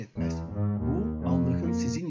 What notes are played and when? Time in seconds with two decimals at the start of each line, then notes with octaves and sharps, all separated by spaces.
0.16 E2
0.51 G#2
0.82 D#2
1.20 F2
1.64 A#3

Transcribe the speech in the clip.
etmez. Bu Allah'ın sizin